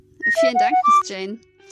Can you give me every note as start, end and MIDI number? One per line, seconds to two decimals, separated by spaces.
0.23 0.34 94
0.36 0.49 76
0.55 0.70 78
0.71 0.80 78
0.84 0.99 86